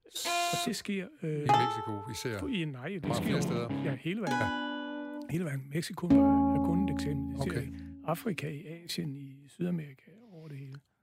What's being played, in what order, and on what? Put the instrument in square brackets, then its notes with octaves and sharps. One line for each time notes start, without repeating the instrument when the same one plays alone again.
[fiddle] F4
[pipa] G#4 A4
[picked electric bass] E2 G2
D2 F3
G#2 C#3
[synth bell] B3 [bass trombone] D4 [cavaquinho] B4 G#5
[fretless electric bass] E2 A3 [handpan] C#4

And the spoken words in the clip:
Det sker... Øh, I Mexico især? I, nej, det sker over, steder? Ja, hele verden. Ja. Hele verden. Mexico er kun et eksempel. Det okay. ser Afrika, i Asien, i Sydamerika, over det hele.